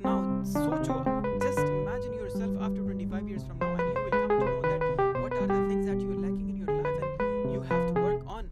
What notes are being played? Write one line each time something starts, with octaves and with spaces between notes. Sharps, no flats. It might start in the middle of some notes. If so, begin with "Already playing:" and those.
G3 C4
C3
D#3 D4
D#4
C3
C4
G#3 C4
B4
G2
B4
D3 B4
G2
G#2
G3
G3
G#2
G#3
C3
F3 C5
B4
C3
C5
G#3 B4
G#4
C3 C5
B4
D#3 B4
B4
C3
G4
B2 C5
B4
G3
G4
G3
B2
G3
F2
D3 G#4
B4
F2
C5
G#3 B4
C3
F3 B4
C3 G#4